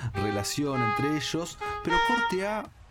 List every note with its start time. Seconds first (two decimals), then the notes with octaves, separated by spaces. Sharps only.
0.15 G4
0.74 G#4
1.61 G#4
1.89 A#4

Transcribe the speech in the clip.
relación entre ellos. Pero corte a